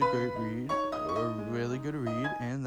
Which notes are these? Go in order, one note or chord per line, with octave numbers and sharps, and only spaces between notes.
C#3 B4 B5
D#4
D#4 C#5 C#6
D#5 D#6
D#4 C#6
D#5 D#6
G#3
D#4
D#4 D#5 D#6
G#5 G#6